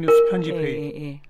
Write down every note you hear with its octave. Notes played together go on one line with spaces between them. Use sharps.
A#4